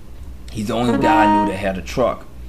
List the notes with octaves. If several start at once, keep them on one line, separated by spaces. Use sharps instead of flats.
A#3
C#4
C#3
D#4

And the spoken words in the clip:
He's the only guy I knew that had a truck.